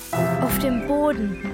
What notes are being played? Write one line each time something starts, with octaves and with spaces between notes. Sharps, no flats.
E2 C3 F3 E5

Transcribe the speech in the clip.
Auf dem Boden.